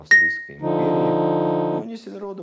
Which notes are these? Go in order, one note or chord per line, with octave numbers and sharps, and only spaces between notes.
A#6
D3 F3 D#4